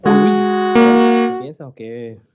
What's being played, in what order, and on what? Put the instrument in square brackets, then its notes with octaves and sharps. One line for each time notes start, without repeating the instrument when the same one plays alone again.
[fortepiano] G#3 [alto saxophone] F#4
[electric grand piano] A#3